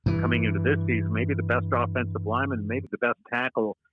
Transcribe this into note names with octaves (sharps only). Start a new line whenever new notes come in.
G2 E3